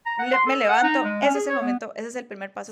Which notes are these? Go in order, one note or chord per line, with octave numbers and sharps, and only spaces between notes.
A#5
F#5
C6
A4
F#5
D#4
G#3
C#4
G#4
C#5
B3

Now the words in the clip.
me levanto. Ese es el momento, ese es el primer paso.